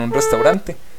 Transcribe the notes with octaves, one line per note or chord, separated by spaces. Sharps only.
A4